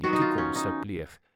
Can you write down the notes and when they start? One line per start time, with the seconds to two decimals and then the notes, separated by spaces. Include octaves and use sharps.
0.04 D#3 F#3 B3 F#4
0.13 D#4
0.21 F4
0.38 C#4
0.56 D#4